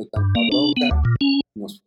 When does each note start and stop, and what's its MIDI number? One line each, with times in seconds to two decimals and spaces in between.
0.16 0.35 43
0.35 0.49 58
0.52 0.72 62
0.77 0.90 59
0.91 1.04 38
1.05 1.16 46
1.21 1.41 61